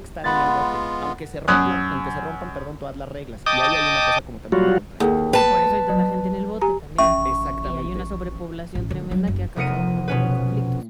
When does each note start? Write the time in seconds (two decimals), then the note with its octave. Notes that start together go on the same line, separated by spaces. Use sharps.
0.24 G#3 B3 F4 F#5 B5 A6
1.48 F#2 D#6 F#6
3.46 D#5 G5 A5 D6 D#6
4.52 F#3 G3 F4 F#4
5.00 D#2 A#3 G#4 A4
5.33 B4 G5 A5
5.89 F#3
6.62 G4 G#5 A#5
6.98 A1 C#4 E5 C#6
8.75 A1
8.90 D3
9.11 F#3
9.27 F#1
9.56 F1 B3 A#4 C#7 D#7
10.08 B2 C#4 B4